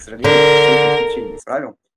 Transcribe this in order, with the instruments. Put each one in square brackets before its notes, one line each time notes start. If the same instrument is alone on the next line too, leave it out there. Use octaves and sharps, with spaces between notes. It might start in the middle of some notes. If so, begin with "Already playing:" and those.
[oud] D3 [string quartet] A#4